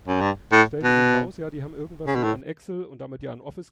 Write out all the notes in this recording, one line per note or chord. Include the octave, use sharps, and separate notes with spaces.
F#2
G2
A2
B2
C#3
B2
A2